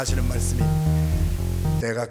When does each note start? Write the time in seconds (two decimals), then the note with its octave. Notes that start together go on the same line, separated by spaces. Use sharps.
0.08 F1
0.34 F1
0.60 D#3
0.86 D#2
1.12 F1
1.38 F1
1.65 D#3